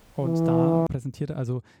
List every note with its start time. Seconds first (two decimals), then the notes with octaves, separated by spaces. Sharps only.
0.23 E3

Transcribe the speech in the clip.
Und da präsentiert er also